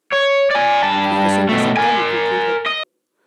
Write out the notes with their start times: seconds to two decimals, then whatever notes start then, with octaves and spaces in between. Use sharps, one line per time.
0.13 C#5
0.51 D5 G#5
0.83 G2 A5
1.49 B2 A3
1.77 A#4 G#5
2.66 D#5